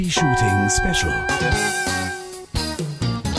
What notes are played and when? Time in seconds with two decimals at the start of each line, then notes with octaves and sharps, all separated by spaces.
0.16 F#4 G5 B5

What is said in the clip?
Happy Shooting Special.